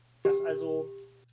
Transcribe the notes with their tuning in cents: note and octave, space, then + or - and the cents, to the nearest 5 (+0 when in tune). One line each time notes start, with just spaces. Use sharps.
G4 +15